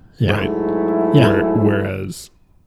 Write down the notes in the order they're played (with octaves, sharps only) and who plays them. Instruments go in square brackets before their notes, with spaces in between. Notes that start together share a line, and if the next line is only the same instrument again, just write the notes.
[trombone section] G#2 F#3 A3 E4 G#4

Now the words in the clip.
yeah, right? yeah, Where, whereas